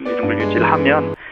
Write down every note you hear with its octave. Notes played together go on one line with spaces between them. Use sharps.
B3 D5
G2
G#3
E3
B3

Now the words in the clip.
뭐 이런 걸 유지를 하면